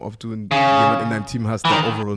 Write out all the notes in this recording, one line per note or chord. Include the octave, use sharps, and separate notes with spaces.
C#3
E3
D#3